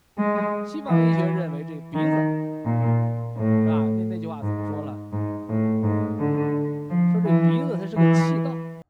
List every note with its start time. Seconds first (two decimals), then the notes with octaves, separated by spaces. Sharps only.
0.18 G#3
0.88 E3
1.94 D#3
2.65 A#2
3.37 A2
4.42 G#2
5.13 G#2
5.49 A2
5.83 G#2
6.20 D3
6.90 F3
7.25 E3
7.96 E3